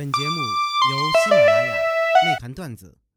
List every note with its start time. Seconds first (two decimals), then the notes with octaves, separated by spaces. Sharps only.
0.14 D6
0.82 C6
0.98 C6
1.15 E5
1.31 D5
1.48 E5
2.15 F#5